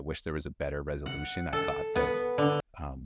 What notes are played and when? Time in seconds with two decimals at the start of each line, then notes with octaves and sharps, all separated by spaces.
1.06 F#5
1.53 A4
1.96 B3
2.38 D3